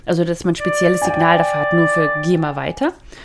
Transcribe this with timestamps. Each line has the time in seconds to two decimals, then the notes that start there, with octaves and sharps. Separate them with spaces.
0.60 D5
1.02 G5 G#5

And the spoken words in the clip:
Also, dass man ein spezielles Signal dafür hat, nur für geh mal weiter.